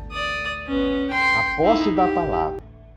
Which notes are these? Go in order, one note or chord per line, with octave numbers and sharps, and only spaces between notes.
D5 D#6
B3 C#4
G5 C6
D#4 E4
G4